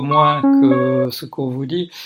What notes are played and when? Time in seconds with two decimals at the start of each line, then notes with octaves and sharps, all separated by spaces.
0.11 C#6
0.43 C#4
0.71 C#5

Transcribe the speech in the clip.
moins que ce qu'on vous dit,